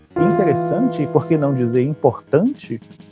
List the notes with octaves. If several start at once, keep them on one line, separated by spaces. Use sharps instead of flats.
E3 F4